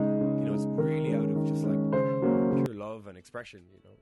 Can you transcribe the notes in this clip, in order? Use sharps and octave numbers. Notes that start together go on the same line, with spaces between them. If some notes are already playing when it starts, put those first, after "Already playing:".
Already playing: C#3 G#3 D#4 G#4
C#3
G#3 D#4
D#3 A#4
G#3 C#4
D#3
G#3 C#4
C#3 C5
F#3 A#3 C#4
C#3